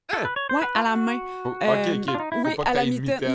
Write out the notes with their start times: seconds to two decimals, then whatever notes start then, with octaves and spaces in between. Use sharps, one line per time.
0.13 A4
0.25 B4
0.36 C#5
0.49 C5
0.62 B4
0.75 F4
0.85 F#4
2.08 F4
2.15 D4
2.20 D#4
2.32 E4
2.45 D#4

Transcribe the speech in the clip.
Hein? Ouais, à la main. Euh, ok, ok. Faut oui, pas à la mitaine.